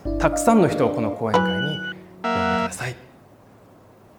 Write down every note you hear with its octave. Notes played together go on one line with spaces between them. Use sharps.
G1 D4 E4
D#5 F5
E3 F#3 B4 F#6
A#3 E5 F#5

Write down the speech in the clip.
たくさんの人をこの講演会に呼んでください。